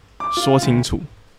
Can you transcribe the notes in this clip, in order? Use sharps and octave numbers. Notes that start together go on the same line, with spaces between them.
D6
F4
D2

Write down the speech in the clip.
说清楚。